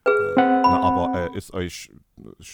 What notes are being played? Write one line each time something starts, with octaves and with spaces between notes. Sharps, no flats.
G#4 B4
C4 F#5
B5